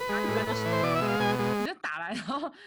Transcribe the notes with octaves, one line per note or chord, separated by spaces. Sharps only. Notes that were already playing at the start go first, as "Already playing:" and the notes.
Already playing: B4
G#3
A2
A2
E3
C5
B2 D5
E5
G#3
F5
B2 G#5
G#3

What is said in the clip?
你般的声音直接打来，然后